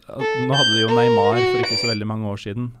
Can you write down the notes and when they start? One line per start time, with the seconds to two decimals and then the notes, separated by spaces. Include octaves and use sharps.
0.20 A4
0.55 G6
0.88 A#4
1.34 F#4
1.66 D7